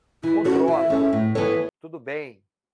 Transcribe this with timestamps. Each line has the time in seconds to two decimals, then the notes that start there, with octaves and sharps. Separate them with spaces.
0.23 E3 E4
0.45 C#4 F#4 A4 C#5
0.68 E3 E5
0.90 C#4 A4 C#5
1.13 A2
1.35 E3 B3 A4 C#5